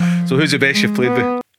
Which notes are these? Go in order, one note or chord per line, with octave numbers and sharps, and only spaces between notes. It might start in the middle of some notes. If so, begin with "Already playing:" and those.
Already playing: F3
G#3
B3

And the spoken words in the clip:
So, who's the best you've played with?